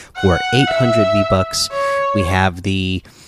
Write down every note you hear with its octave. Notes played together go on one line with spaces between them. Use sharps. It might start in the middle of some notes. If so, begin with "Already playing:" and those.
F#5
E5
C#5